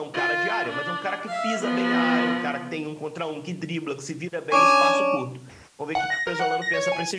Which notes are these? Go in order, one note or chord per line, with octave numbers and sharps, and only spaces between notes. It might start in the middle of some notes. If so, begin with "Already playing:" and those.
F4
D4
E5 F5
F3 B3
C#4 D4 G#5 C#6 D6 D7
F#5
A#6
A#4
F#5
A#6
C#5
G#5